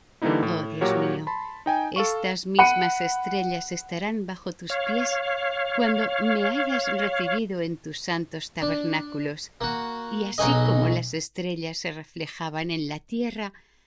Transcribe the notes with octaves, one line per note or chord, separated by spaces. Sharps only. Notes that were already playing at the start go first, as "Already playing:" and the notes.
D3 E3 G3 A#3 D#4 E4
A2
A#2 F#3 F#4 G4 A#4 C#5
A5 B5 C6
D#4 G5 G#5
A4 F5 C#6
F#5 B5 C#7 D#7
C#5 F5
D4
A#3 F#4
B1 D#4 F#4 G#4 D#5